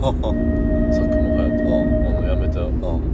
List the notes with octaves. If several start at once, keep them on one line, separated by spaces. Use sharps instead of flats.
A#1 D#5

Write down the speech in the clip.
佐久間隼人。うん。あの辞めた。うん。